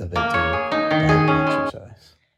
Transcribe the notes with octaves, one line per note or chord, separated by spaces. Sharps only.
A#3
C#5
G#4
D#4
D#3
G#4
C#4
G#3